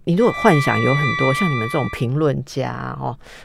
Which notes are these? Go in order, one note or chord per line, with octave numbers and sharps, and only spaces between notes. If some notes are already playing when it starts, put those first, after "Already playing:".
D6 B6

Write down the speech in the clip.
你如果幻想有很多像你们这种评论家哦，